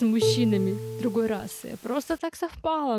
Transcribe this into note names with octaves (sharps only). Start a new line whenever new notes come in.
A#2 A4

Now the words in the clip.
мужчинами другой расы. Просто так совпало.